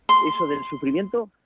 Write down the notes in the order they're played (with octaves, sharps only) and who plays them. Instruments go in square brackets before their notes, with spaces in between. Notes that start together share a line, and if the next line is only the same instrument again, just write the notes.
[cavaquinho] C6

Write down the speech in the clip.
eso del sufrimiento